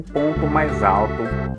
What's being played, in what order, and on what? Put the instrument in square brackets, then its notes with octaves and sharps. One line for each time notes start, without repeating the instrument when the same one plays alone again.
[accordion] F#4 A4 E5
[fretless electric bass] C#2
C2